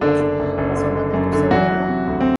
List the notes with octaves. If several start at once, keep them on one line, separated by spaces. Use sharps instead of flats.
F#1 D3 D4
D3
F#1
F#1
D3
D3
F#2
D3
E3 F#3 F#4
E3
C3
D2
C4